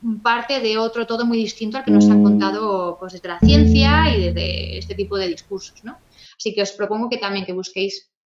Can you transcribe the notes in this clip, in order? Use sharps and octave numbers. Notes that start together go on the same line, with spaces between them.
G#2
E2 A3